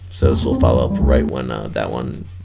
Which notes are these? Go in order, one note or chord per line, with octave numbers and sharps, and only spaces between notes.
F2 C3 G3
A3
A#3
C4
F2 D3 A#3
G3
F3
G3
C2 C3 A3